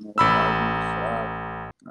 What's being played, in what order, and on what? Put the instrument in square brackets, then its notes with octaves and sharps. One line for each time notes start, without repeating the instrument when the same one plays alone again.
[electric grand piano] A1 B5 E6